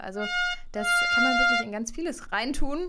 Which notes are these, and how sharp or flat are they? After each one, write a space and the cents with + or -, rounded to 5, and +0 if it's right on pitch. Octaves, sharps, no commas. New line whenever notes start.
F5 +40
F5 +5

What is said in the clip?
Also das kann man wirklich in ganz vieles reintun.